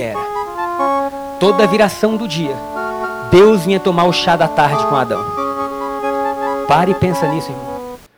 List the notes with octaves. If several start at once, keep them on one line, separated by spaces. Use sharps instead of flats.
G#4 C#6
B5
F4
A5
C#4 C#6
C#4
C#4 C#6
F4
D4
A3
F#4 F6
A3 F6
D4
F#4
D4
A3
G#4 D6
C#6
G#4
D6
C#4 D6
C#6
G#4
B5
C#4 G#5
A5
G#4
A5
B5
C#4 G#5
A5
C#4
B5
A5
B3 B5
B3